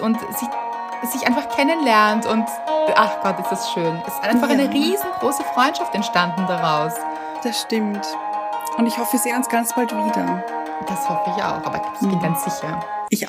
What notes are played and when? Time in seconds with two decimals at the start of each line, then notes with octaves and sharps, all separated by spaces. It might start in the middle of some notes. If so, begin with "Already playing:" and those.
Already playing: F#4
0.14 F#3
0.34 C#4
0.52 A#3
0.73 F#4
0.92 F#3
1.11 A#3
1.31 A#3
1.50 A#4
1.70 F#4
1.89 A#3
2.09 A#3
2.28 C#3
2.48 C#3
2.67 D#4
2.87 G#3
3.07 C#3
3.25 C#3
3.44 A#3
3.65 A#3
3.84 A#4
4.04 C#4
4.24 A#3
4.43 A#3
4.62 C#3
4.82 C#3
5.01 F#4
5.21 G#3
5.40 C#3
5.59 C#3
5.79 A#3
5.98 A#3
6.18 A#4
6.37 F#4
6.58 A#3
6.77 A#3
6.95 D#3
7.15 D#3
7.35 C#4
7.55 F#3
7.75 D#3
7.94 D#3
8.13 G#3
8.33 G#3
8.52 A#4
8.72 D#4
8.91 G#3
9.11 G#3
9.30 A#3
9.50 A#3
9.70 A#4
9.89 D#4
10.09 A#3
10.27 A#3
10.48 D#3
10.66 D#3
10.87 C#4
11.06 G#3
11.25 D#3
11.44 D#3
11.64 G#3
11.83 G#3
12.03 G#4
12.22 C#4
12.43 G#3
12.61 G#3
12.81 G#3